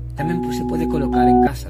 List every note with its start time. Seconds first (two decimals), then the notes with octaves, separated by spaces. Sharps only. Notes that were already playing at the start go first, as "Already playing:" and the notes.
0.18 B3 F#4 G#5
0.66 B3 F#4
1.12 B3 F#4 F#5